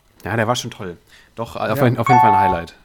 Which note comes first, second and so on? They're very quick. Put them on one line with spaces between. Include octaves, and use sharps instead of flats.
C#6 F#5 A5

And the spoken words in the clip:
Ja, der war schon toll. Doch, ja. auf, auf, jeden Fall ein Highlight.